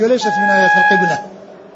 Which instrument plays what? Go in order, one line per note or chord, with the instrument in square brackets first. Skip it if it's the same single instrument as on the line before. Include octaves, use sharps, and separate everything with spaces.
[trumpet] G#5